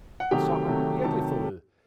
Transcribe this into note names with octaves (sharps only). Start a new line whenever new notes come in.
F#5
C3 D#3 F#3 A3 G4 G5
C3 D#3 F#3 A3
C3 D#3 F#3 A3 A4 A5